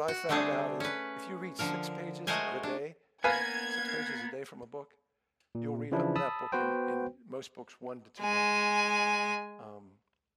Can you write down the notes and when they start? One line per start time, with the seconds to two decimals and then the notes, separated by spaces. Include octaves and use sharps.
0.08 F#4
0.29 D3 G3 A3 C4 D4 G#4
0.80 C#4 B4
1.59 D3 F3 A#4
2.27 G#3 A3 F#4 A#4 C5 G#5
2.63 D4
3.24 A#3 B3 B4 F5 G#5 G#6
5.55 A#2
5.92 C#3 E3 F3 D4 E4
6.15 A5 B5 D#6 E6
6.52 B3 F#4 B4 C5 G5
8.21 G#3 G#5